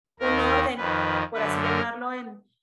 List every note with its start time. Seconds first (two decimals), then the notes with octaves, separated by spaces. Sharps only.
0.20 D#2 D#3 A#4
0.77 F2 D#3 B4
1.34 F#2 D3 B4
1.62 A#4